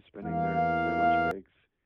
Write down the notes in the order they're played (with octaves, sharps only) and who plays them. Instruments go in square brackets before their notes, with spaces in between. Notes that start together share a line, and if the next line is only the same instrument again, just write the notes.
[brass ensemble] E2 E3 A#3 F5